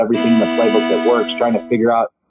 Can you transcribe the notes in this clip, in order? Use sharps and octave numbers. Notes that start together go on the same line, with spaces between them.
B3 E4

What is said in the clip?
everything in the playbook that works, trying to figure out